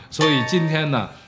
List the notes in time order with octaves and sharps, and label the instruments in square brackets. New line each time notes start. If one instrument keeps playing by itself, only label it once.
[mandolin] D#4 C#5 A5